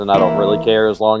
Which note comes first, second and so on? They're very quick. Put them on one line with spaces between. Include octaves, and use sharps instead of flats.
E3 A#3 E4